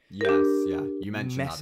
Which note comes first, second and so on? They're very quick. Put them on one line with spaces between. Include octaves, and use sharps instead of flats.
A#4 G4 D4